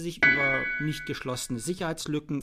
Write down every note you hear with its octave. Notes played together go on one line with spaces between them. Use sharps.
F#6 G#6 B6 C#7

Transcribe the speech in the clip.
sich über nicht geschlossene Sicherheitslücken